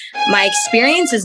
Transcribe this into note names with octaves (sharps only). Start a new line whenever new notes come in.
G#5
F5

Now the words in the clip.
my experience is